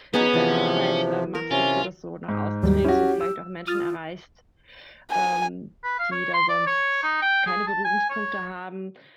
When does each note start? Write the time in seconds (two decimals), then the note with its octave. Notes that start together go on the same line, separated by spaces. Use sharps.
0.14 B3 C#4 D#4 G#4 B5
0.34 C3 E3 F3
1.35 A#4
1.51 C3 C#4 F4
2.28 G#2
2.63 D#2 F#3 G3 G4
2.84 C#4 E4 F#4
3.21 E6
3.67 F4 D#6 F6 A6
5.11 G#5
5.84 B4
5.99 F5
6.12 C#5
6.33 C6
6.49 D5
6.67 C#5
7.03 D#4
7.22 G5
7.46 G#4
7.67 A5
7.84 G#5
8.10 C#5